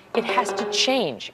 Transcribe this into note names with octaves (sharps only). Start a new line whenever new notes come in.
A#3
G3
G#3
G3
G#3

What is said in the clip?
it has to change.